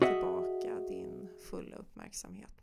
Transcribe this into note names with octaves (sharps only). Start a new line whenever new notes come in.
F#4 G#4 D#5 E5 F#5